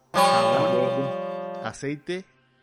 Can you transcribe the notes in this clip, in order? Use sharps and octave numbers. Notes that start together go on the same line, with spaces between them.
F3 G3 C#5